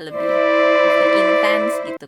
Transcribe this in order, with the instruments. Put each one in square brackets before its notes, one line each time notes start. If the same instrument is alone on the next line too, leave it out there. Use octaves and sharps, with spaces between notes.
[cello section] E4 C5 [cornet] D5